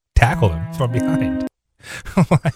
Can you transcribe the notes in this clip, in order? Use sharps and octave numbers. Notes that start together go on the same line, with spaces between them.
E3
C4 D#4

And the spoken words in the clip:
tackled him from behind.